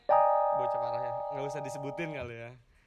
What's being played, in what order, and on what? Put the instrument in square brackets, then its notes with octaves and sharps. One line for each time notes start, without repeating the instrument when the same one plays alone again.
[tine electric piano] D5 D#5 G5 G#5 A#5 D#6